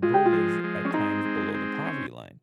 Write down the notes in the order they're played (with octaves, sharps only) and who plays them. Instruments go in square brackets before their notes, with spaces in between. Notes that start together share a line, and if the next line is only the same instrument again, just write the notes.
[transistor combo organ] G#3 [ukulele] F4
[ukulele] G4
F4
[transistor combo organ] F3
G#3
[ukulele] C#4
[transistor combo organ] C4 [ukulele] D#4
[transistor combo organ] G#3
C4
C#4